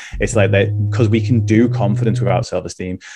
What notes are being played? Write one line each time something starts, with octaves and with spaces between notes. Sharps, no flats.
E1
G#2
B2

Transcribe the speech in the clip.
it's like that because we can do confidence without self esteem.